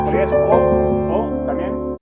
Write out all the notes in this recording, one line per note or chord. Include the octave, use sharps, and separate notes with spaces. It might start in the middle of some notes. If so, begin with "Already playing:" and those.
Already playing: D2 G5
A3
D2 D5
D2 C5
D2
D2
D3
C4
C4
C4